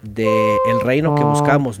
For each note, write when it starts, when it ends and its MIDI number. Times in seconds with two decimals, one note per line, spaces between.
0.25 0.81 72
1.06 1.56 50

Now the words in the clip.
del reino que buscamos